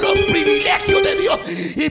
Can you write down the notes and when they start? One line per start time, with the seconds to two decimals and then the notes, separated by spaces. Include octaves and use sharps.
0.03 G4
0.16 G#4
0.28 G4
0.46 G#4
0.89 G4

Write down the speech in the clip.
los privilegios de Dios. Y